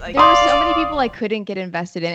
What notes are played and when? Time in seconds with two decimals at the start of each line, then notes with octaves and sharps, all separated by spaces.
0.17 D5 F5 C6 D#6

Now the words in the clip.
like- there were so many people I couldn't get invested in.